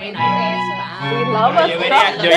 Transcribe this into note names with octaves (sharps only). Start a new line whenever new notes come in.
B2 F#3 G#5 B5
C#3 F#3 A5 C#6